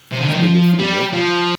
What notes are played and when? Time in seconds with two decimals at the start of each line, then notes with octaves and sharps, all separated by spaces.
0.12 C3
0.20 D3
0.29 D#3
0.37 F3
0.79 G3
1.13 F3